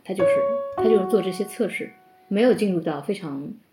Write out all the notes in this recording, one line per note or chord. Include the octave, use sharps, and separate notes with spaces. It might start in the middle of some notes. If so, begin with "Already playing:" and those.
C#5
F#4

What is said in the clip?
他就是他就是做这些测试，没有进入到非常